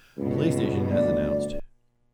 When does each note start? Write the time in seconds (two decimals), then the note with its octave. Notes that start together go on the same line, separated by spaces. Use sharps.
0.17 C#2 G2 B2
0.91 D2 D5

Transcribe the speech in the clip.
PlayStation has announced